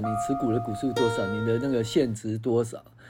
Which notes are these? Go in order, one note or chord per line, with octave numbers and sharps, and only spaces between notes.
F5 D6 D#6
A#4